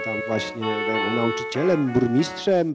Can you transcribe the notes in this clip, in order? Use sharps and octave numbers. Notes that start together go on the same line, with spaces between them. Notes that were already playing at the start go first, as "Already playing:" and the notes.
Already playing: A4 C#5
G#2 F#3
F#4 A4
A2 F#3 F#4 A4
F#2 D3 F3 F4 G#4
D4 F#4
A2 F#3